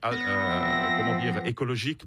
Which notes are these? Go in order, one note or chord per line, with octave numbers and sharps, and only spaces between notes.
B3 A#6
F3 C4 E5 G5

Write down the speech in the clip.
euh, comment dire, écologique